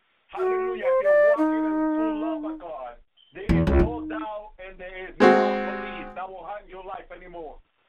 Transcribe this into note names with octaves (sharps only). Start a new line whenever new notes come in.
F#4
C5
D5
D#4
E2
C#2
D#4
G#3 C4 F#4